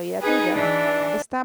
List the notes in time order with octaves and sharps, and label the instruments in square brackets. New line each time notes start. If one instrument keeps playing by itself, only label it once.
[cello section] D#4 B4 [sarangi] G#4
[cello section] E3 [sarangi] D4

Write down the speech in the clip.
vida tuya. Esta